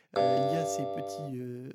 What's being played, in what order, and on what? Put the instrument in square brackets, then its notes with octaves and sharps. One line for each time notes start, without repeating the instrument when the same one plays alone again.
[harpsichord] G2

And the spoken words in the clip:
il y a ces petits,